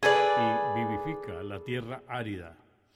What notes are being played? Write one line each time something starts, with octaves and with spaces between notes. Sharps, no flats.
G#4 A4 B4 D5